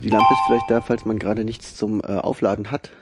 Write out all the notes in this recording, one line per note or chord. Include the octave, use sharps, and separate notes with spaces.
A5
G5 C6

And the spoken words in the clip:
Die Lampe ist vielleicht da, falls man gerade nichts zum äh, Aufladen hat.